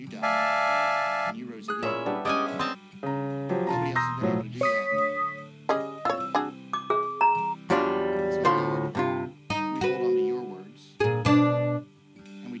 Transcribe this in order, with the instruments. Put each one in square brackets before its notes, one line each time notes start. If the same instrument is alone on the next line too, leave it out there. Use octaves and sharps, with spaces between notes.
[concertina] D5 E5 F5 G#5 A5
[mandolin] G#4 F#6
[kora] A#2 C#4 E4 [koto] E5
[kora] G3 B3 D4
[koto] G#3 C#4 G#5 [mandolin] G4 D5 D#5
[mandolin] E5
[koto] C4 A5 A#5 [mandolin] C6 D#6
[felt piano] C#3 A#5
F3 F#3 G4
F4 A5 A#5
A#5 C6 D#6 E6 G6 A#6
A2 F3 F#3
[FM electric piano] C#5 D#6 B6
[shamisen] G3 C#4 G#4 [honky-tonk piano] D#5
[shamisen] F4 C#5 [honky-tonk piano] E6
[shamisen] D4 F#4 G#4
[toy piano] D6
G#4
A#5
[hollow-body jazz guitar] E2 F#3 G3 D4 F4
D2 A2 F4 C5 F5 C6
G2 C3 F4
[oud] D#4
F#4 B4
A#2 G#4
B2 D4 D5